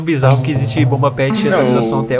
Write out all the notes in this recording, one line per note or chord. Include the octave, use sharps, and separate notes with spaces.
C3
B2
A2
B2
A3
G3
A3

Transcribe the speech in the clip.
bizarro que existe Bomba Pet e É, atualização o- até